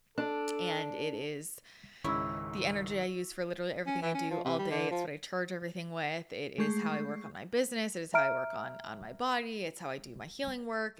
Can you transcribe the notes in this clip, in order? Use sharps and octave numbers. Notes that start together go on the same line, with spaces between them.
D4 A4
C#2 G#2 D#3 G#3 C#4 E4 C#6 E6
C#4
E3
C#4
F3
C3
G3
D3
F3
G#3 A3 G#4 C#6 G6 C7
E5 A#5 F6 D7